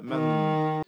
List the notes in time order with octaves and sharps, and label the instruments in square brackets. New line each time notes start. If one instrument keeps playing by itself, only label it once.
[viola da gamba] D#3